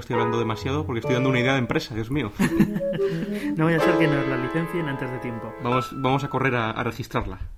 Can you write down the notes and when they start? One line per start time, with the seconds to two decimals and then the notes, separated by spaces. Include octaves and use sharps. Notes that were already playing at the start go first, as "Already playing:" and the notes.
0.13 G#4 B4 A#5
0.61 F#2
1.04 D3 A4 D5
2.50 E4
2.65 G#3
2.79 C#5
2.97 G4
3.10 E3
3.26 G#3
3.42 D4
3.78 E4 G#4 A4 C5 D5
5.72 E6